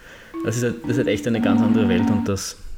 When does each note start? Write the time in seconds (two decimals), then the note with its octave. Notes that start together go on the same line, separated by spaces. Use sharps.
0.34 E4
0.84 D4
1.35 A#3
1.43 C#4
1.49 A#3
1.57 C#4
1.64 A#3
1.71 C#4
1.78 A#3
1.85 C#4
1.92 A#3
1.99 C#4
2.06 A#3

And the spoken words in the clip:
das ist, halt, das ist halt echt eine ganz andere Welt und das,